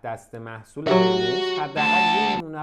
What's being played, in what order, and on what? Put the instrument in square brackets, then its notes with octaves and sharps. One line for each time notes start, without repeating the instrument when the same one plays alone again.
[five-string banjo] F#3 G4 E5 [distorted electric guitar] F#4
[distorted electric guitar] D2 [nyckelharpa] A5